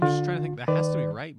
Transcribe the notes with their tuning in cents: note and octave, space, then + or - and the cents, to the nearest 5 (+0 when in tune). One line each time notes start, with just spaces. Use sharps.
D3 +0 F4 +35
D#3 +0 B4 +30 D5 +0